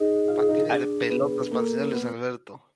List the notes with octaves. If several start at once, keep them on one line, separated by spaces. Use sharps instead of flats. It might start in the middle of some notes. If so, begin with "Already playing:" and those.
Already playing: D#4 G#4 D#5
F4 F5
D#4 D#5
D4 G#4 D5
B3 B4
A#3 A4 A#4
B3 A#4 B4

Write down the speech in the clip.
Patines Ay. de pelotas para el señor Luis Alberto.